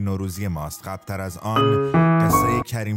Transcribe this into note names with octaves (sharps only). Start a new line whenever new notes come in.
C#3 D#6 F#7
E3
G1 C#6